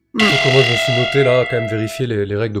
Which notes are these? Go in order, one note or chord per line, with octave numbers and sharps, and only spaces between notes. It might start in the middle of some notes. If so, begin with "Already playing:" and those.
E5 F5